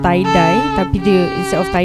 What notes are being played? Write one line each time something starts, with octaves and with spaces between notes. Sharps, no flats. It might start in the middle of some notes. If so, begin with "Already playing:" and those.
Already playing: C#3
A4
G4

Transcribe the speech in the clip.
tie dye, tapi dia instead of tie